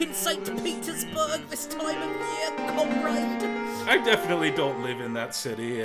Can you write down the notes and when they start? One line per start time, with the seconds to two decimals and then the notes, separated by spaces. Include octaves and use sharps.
0.10 G3
0.35 G#3
0.48 A#3
1.58 D4
1.70 D#4
1.84 G4
1.96 A#4
2.08 G#4
2.21 A#4
2.33 G#4
2.45 D4
2.58 C4
2.69 C4
2.74 D4
2.83 A#3
2.91 C4
3.07 A#3
3.23 A#3
3.40 G#4
3.56 A#4
3.81 A#4
3.97 G4
4.05 F4
4.23 G4
4.39 G#4
4.55 A#4
5.05 A#4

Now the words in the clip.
in St. Petersburg this time of year, comrade? I definitely don't live in that city.